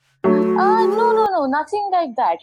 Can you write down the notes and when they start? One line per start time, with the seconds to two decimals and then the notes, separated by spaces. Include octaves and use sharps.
0.24 F#3 A3 D4
0.42 F#4
0.60 F#4
0.77 F#4
0.94 A4